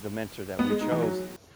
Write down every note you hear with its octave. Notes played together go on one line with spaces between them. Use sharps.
B3
G#3
D#4
E3
F#3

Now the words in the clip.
the mentor that we chose.